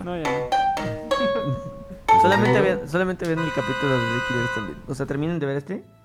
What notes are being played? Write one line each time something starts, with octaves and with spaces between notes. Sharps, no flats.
B2
G5
D#3
C#5
A4
A#5
B3
C5 B5 D#6 F#6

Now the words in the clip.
No, ya no. ¿Estás solamente, vean, solamente vean el capítulo de The Killers también. O sea, terminen de ver este